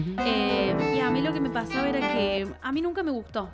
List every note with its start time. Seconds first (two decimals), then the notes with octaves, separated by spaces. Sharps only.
0.18 B3 C5
0.29 C4
0.38 B3
0.48 A3 B4
0.59 G3
0.68 E3
0.78 D3 A4
0.94 D3
1.10 E3
1.70 G4
1.76 B3
1.86 A3
2.01 G3 D4
2.16 G3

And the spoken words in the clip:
Eh, y a mí lo que me pasaba era que a mí nunca me gustó,